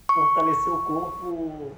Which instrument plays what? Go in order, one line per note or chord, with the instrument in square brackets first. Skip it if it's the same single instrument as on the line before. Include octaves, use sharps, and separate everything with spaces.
[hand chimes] C#6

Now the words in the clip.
fortaleceu o corpo.